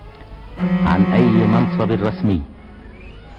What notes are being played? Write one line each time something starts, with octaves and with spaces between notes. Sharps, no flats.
F3 F#3